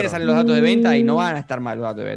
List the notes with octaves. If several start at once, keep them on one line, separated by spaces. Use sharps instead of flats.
A#3